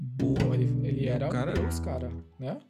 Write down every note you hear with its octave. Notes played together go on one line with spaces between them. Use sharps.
C#2
B1 D3
E2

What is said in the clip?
boa. Porra, ele, ele era cara... Deus, cara, né?